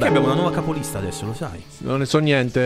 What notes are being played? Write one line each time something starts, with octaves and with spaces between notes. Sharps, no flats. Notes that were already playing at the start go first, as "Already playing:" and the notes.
D#3 C#4 G#4 A4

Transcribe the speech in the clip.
perché abbiamo una nuova capolista adesso, lo sai. Non ne so niente.